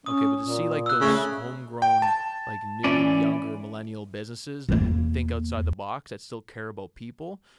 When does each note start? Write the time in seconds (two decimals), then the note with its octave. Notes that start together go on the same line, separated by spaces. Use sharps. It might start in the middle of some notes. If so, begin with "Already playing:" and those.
0.06 C#4 D#6
0.40 A#2
0.86 E6 F#6
1.01 C#3 A3
1.82 G5
2.02 A5
2.84 E3 C#4 D5
4.69 E2 A#3